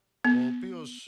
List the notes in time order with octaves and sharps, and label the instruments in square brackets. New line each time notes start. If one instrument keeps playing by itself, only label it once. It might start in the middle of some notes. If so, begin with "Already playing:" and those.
[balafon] B3